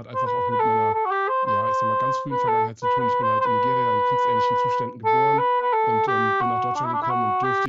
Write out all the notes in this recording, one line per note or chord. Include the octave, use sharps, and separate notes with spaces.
C5
B4
B4
A4
A4
F#4
G4
C5
C5
C5
B4
A4
B4
B4
C5
C5
B4
A4
B4
B4
A4
G4
F#4
D4
E4
D4
E4
F#4
G4